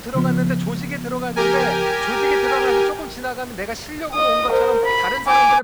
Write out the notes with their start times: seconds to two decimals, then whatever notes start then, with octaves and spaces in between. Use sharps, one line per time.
0.15 C#3 F3 B3
1.36 G4 A#4 G#5
4.14 D#5 D#6
4.50 A#4 C5
4.85 B5
5.27 G#5 D6